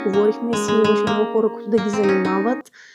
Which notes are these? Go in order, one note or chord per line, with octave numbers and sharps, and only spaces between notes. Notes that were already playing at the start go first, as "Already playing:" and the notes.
Already playing: C#4 D#4 F#4
A#3
G#3
G#3
G#3
A#3
A#3
C4
D#4
C#4
D#4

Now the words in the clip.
говорихме си, имаше много хора, които да ги занимават